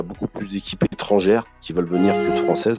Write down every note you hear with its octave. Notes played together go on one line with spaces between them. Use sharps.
G#2 G3 F4 G#4 F5